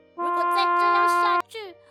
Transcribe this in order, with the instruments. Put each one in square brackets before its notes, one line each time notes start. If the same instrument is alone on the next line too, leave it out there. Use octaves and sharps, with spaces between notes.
[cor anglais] F4